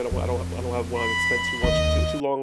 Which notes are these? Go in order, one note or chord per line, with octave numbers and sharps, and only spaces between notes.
F2
B5
D#2 D#5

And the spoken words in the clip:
I don't I don't I don't have want to spend too much too, too long